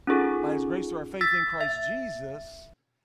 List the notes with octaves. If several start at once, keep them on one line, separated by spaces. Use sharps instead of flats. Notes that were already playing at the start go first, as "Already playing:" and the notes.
C#4 D#4 F4 G#4 A4
E6 A6 B6
E5 A6